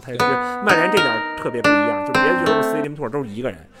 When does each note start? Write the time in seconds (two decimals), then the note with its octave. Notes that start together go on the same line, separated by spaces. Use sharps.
0.20 B3
0.69 D#4
0.97 A#4
1.64 D4
2.15 C4
2.46 A3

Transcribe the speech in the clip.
他也就曼联这点儿特别不一样，就别的俱乐部 Stadium Tour 都是一个人，